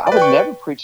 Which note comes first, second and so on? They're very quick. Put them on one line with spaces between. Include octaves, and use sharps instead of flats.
D5 B4 G5 C#6